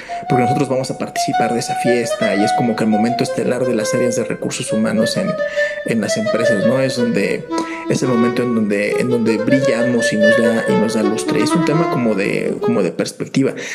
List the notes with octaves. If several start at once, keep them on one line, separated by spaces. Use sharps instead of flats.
F5
F#5
F5
F#5
F#5
D5
D#5
E5
F#5
F#5
F5
C5
B4
C5
C5
C#5
C#5
D5
D#5
D#5
D5
D5
E5
D#5
D5
C#5
B4
E4
E4
F#4
G#4
A4
A#4
C5
D5
C#5
D5
D5
D5
C#5
B4
C#5
A4
F#4
D#4
D#4
E4
E4
F4
G4
G#4